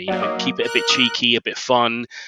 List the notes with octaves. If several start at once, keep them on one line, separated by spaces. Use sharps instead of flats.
F#3 A#3 D5 F#5
D#5 D6 D#6
A#4 F#6
D#6